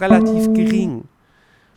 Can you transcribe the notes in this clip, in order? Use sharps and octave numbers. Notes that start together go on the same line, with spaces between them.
A3